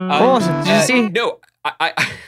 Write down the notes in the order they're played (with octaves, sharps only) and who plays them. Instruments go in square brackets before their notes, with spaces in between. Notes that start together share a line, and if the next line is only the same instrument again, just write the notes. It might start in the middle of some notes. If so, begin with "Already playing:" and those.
Already playing: [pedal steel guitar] F#3
[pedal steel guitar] B3 [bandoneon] F#4
[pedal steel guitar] D3 [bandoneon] E4
[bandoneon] D4 [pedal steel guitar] F#4
[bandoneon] B3 [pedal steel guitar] F#4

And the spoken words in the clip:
Uh, oh, did you uh, see No, I, I